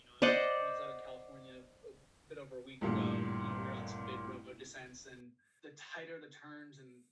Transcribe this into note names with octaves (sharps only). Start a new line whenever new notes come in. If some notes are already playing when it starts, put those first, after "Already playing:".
C5 D5 D#5 F#5
A1 G2 A#2 D3